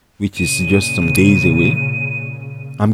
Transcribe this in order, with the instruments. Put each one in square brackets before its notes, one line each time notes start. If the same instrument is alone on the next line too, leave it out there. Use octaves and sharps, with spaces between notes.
[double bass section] A#2 C#3 [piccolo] D#7